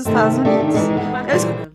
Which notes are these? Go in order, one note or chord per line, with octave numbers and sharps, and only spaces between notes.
C3 D#3 A3 C4
A3 D4 G4 G#4
D#3
E3 F3 G#3 D#4 G#4
B3
A#2 E3 G3 G#4 C5